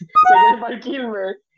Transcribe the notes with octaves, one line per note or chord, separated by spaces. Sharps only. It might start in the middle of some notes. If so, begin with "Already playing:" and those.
D#6
F#5
A#5